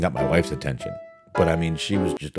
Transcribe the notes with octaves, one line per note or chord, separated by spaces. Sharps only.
G3 E4 D5 E5 A5
E5
G#4 D5 F5 G#5 B5
C4 D4 F#4 G#4